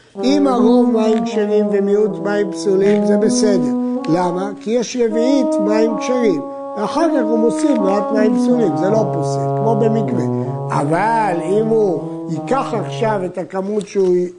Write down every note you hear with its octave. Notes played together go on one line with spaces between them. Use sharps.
G3
B3
A#3
G#3
G3
E3
G#3
B3
C#4
D#4
C#4
C#4
D#4
C#4
B3
D#3
C#3
B2
C#3
D#3
D#3
E3
D#3
C#3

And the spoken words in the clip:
אם הרוב מים כשרים ומיעוט מים פסולים זה בסדר. למה? כי יש רביעית מים כשרים. ואחר כך הוא מוסיף מעט מים פסולים, זה לא פוסל, כמו במקווה. אבל אם הוא ייקח עכשיו את הכמות שהוא